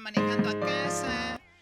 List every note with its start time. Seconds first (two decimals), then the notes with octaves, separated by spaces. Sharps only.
0.17 G#2 C5
0.39 G#2
0.62 F3 D5
0.85 F3
1.07 D#2